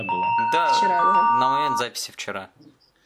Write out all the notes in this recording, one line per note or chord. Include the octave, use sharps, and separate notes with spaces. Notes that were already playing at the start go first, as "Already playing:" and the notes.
Already playing: E7
A#5
A#5
F#6
A#5
A#5
F#6
D6
A#5